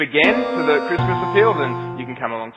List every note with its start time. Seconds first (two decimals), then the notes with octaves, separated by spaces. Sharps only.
0.24 A#3 C4 B4 D5 D#5
0.98 B2 F3 F#5 A5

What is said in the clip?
again to the Christmas appeal, then you can come along